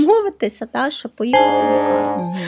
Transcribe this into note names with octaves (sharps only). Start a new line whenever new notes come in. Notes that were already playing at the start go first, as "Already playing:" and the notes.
G#2 D4 C5 G#5 A5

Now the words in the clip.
Домовитися, та, щоб поїхати в лікарню. Угу.